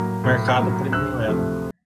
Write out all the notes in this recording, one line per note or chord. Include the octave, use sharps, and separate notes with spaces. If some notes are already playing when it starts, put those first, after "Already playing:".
Already playing: A2 F#3 A#3
A2
F#3 A#3
D2 E6 F#6
C3 F3 A3